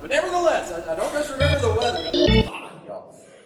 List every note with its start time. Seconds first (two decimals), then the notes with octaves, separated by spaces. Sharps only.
1.40 F2 D3 D#5 G#5
1.60 F#2
1.82 B4 D#5
1.96 E5
2.14 D4 F4 D5 D#5
2.27 A#1 B2 F#3 A3 A4 A5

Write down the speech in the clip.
But nevertheless, I, I don't just remember the weather because it was hot, y'all.